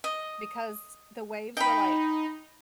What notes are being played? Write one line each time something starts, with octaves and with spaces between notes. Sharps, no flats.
D#5
D#4 G5 B5